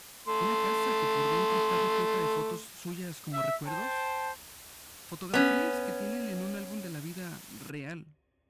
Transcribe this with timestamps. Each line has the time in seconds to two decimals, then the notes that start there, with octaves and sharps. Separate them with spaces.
0.27 A3 C6
3.33 E5
3.66 C5 G5 A5
5.34 B3 C#4